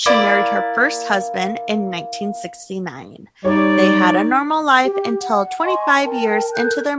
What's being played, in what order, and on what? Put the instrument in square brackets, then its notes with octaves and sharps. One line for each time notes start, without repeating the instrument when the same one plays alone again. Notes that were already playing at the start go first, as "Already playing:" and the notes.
[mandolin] A#3 E4 D5
[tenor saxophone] G3 [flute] D#4 [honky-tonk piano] C#5 [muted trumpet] D5
[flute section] G4
F#5
D#5 G#5 C6 C#6
A#4 G5 A5
A4 A#4 F#6 G6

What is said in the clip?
she married her first husband in 1969. They had a normal life until 25 years into their